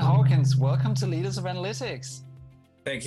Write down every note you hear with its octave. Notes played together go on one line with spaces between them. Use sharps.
C3 D#3